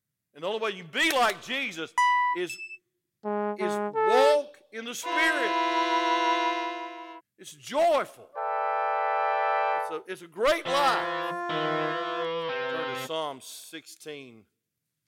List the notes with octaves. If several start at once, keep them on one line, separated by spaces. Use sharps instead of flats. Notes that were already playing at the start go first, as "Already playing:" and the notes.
B5
E7
G#3
G#3
A4
E4 F4 B4
A4 B4 D5 E5 G5
E3 F4 C5
D#3 E3
B4
C3 C4